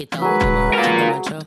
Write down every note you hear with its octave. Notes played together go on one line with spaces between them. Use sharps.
F#3 G#3 G#4 B4
F4 A#4